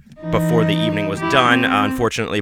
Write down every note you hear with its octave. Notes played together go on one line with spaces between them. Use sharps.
E3 D#4
E4 G4
C4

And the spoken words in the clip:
before the evening was done, uh, unfortunately.